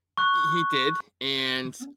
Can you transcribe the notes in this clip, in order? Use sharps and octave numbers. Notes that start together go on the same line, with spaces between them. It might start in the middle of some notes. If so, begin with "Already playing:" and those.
C#6 F#6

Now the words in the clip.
He did, and mm-hmm.